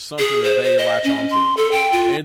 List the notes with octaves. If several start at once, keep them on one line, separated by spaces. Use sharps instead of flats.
G#4
C5
C5
D#5
C#4
C6
A4
G5
F4